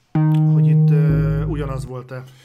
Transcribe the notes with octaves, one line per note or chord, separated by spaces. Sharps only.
D#3
A1